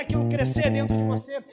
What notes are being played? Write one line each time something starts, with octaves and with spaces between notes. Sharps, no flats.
A2
A#2
C3
A#2
A2
A2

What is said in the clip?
aquilo crescer dentro de você.